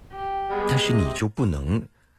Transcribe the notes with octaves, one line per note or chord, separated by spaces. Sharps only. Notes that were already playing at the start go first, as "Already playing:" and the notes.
G4
G3 G#3 B3 G#4
C3 D#5